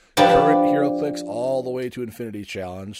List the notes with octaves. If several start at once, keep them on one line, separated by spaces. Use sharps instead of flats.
F3 D4 G4 B4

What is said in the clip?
current HeroClix all the way to Infinity Challenge.